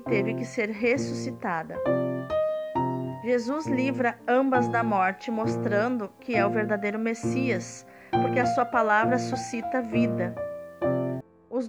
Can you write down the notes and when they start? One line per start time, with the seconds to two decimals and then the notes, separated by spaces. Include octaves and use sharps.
0.06 C3 F3 C5
0.96 A#2 F3
1.75 C5
1.85 C3 F3 D5
2.30 D#5
2.75 C3 F3 A#5
3.65 A#2 F3
4.54 A#2 F3 G#5
5.44 A#2 F3
6.33 A#2 F3 F5
7.23 A#2 F3
8.13 A#2 F3 G5
8.43 F5
8.72 D#5
9.02 A#2 F3 F5
9.32 G5
9.62 F5
9.92 A#2 F3 D#5
10.37 D5
10.81 C3 F3 D5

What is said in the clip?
teve que ser ressuscitada. Jesus livra ambas da morte, mostrando que é o verdadeiro Messias, porque a sua palavra suscita vida. Os